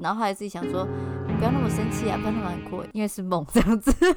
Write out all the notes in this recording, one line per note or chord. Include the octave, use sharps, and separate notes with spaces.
F#2 C3 C4 D4 G#4
D2 D#3 E3 G#3 A3